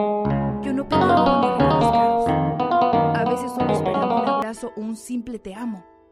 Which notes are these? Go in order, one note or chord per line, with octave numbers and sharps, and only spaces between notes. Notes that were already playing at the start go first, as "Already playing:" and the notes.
Already playing: G#3
C#2
C#3
F#2 C#3 D#4
F#4
F4
D#4
C#4
B3
D#2 C#3 C#4
D#4
A#3
A#3
F2 D#3
B3
F4
B3
F#2 D#3 A#3
B3
F#2 D#3 B3
G#3
F#3
C#4
B3
A#3
B3
C#4